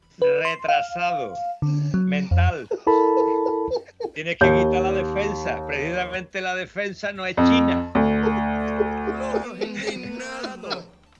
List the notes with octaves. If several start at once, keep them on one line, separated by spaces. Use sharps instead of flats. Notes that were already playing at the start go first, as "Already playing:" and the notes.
B4
C6
F5
D3
F#3
F2
E4 A4 A#4 A5 B5
D#2 G6
F2
D2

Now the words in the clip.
retrasado mental. Tienes que quitar la defensa. Precisamente la defensa no es China. Los indignados.